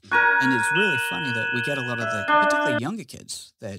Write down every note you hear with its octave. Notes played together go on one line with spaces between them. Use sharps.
A#4 A#5 C#6 F#6 G#6 D#7
E7 F#7 G7
E5
D4 F#6 G7